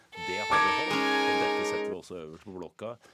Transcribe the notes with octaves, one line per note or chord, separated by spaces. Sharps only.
A4
D#4 A#4 A5 D6 G#6
G#3 C#4 G#5